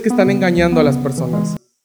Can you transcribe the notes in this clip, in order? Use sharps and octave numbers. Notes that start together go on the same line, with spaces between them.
B3
C#3
F#3
C#2
B3
C#3
C#3
E3
G#3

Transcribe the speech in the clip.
que están engañando a las personas.